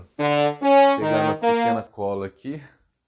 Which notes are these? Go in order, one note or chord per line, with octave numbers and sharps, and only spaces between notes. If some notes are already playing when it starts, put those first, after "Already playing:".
D3
C#4
D#3
A#3